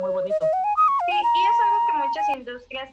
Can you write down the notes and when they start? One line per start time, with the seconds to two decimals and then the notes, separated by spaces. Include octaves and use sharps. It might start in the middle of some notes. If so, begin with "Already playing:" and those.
Already playing: C#5
0.29 D#5
0.41 D#5
0.53 F#5
0.64 G#5
0.77 D#6
0.88 C#6
1.00 F5
1.12 G#5
1.23 A#5
2.17 G#5